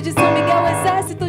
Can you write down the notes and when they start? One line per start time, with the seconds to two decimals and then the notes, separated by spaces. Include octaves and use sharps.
0.17 A1 D4 C#6 D#7